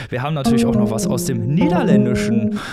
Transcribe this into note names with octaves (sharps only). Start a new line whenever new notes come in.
A#3
G#3
F3
F3
F3
G#3
A#3
G#3